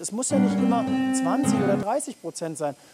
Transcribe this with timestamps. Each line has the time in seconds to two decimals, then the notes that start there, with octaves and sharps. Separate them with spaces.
0.30 B2 G3 A#3 D4
0.49 C#4
0.58 C4
0.87 C4
1.43 C#3 F3 G#3 C4
1.57 B3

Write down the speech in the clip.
Es muss ja nicht immer 20 oder 30 Prozent sein.